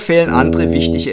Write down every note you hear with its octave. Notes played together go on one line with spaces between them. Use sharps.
E2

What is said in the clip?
fehlen andere wichtige